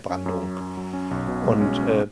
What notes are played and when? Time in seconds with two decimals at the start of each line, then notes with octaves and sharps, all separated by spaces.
0.09 C#4
0.26 F#2
0.43 F#3
0.60 F#2
0.77 F#3
0.93 C#4
1.11 B1
1.28 B2
1.44 G#3
1.61 C#4
1.77 C#4